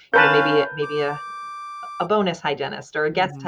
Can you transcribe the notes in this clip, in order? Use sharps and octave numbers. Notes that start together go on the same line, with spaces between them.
C#4 A#4 B4 F5 A5 G6
D6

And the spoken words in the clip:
you know, maybe maybe a a bonus hygienist or a guest mm-hmm.